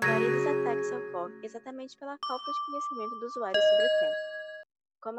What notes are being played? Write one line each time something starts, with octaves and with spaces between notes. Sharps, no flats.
C#3 F#3 A3 F#4 G#6 A#6 D#7
D6
D#5
G#6